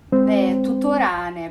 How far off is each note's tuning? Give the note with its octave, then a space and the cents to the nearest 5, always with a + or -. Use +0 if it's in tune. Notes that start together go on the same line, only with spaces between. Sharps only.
G#3 -10 C4 +0 C5 -15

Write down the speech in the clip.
é, tutorar, né?